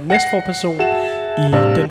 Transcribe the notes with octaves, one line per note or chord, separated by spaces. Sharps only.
F#5 A#6 C7
F#4 G#4 E5 A5 E7
A2 C3 G3 D4 F5 E6